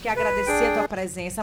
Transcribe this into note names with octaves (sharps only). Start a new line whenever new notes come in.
B4
D4 G#4 G5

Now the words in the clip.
quer agradecer a tua presença,